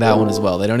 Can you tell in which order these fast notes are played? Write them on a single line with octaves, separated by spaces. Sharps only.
A4 G#4 C4 E4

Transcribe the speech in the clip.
that one as well. They don't